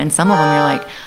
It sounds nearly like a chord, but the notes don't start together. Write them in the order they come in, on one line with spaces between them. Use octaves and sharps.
A#4 G#4 G5 D5